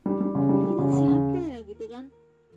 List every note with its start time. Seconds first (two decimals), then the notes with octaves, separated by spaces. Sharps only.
0.06 G3
0.21 G3
0.35 C#3
0.49 G3
0.64 G3
0.79 C#3
0.93 C#3
1.08 C#3